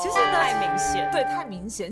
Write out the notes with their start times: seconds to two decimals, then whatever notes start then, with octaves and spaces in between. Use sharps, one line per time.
0.15 D3 D4 G4 G#4 D5 G5